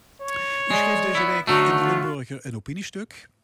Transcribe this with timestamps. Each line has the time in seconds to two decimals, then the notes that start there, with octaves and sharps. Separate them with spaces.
0.21 C#5
0.70 G#3 D5
1.15 B3 E4
1.47 D3 F#3 A3 D#4 F#4
1.80 F4